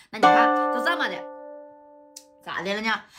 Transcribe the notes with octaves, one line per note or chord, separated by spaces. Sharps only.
D4 C5 D5 F#5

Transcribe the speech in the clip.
那你看就这么的。咋的了呢？